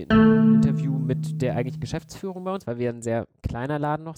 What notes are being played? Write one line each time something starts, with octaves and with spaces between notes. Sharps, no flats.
B2 D#3 A3